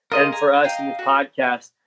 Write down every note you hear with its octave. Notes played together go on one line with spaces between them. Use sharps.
F4 G#4 A#4 D#5
G#5 A#5
D#5 F5 G5
F#4 C#5